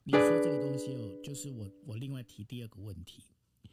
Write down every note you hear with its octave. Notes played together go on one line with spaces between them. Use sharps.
D4 G#4 B4 D5